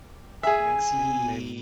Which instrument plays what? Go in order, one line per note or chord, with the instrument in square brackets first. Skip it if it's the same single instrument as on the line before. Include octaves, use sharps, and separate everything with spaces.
[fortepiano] G#4 E5 [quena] G#5